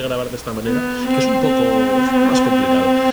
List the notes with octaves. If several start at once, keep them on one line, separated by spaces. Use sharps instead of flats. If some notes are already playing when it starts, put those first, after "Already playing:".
B3
C4
C4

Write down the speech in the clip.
grabar de esta manera, que es un poco, es más complicado.